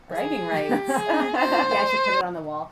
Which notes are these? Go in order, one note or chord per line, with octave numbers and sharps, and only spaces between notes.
G#4
G4
G#4
C5